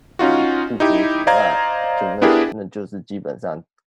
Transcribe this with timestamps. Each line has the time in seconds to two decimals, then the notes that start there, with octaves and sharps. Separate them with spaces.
0.19 C#4 D#4 F4 F#4
0.80 D#4 E4 G4
1.27 C5 D5 D#5 F5 A#5 G#6
2.22 B3 D4 E4 G4 G#4 A#4